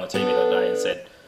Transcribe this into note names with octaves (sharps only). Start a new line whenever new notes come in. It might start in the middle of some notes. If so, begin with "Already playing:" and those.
B3 D4 A4